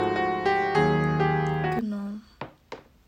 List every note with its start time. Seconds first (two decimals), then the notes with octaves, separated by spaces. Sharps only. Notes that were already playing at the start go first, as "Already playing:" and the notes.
Already playing: G#2 F3 A3 F#4
0.16 F#4
0.46 G4
0.75 D#2 D#3 F#3 G#4
1.20 G4
1.64 F#4